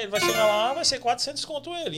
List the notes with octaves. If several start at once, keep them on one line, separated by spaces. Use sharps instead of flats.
F#5
F4
D5
F5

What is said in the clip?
Ele vai chegar lá, vai ser 400 conto ele.